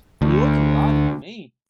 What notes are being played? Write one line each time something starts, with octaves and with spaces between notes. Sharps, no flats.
D2